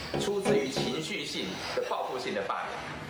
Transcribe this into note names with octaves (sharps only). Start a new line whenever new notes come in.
C#2
C#3 G#3 B3
C#2